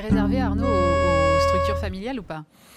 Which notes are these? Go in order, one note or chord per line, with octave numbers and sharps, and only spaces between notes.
E1 G3 C#4
C#5